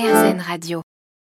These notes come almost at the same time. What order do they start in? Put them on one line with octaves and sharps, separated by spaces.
A4 G4 D4 F3 A3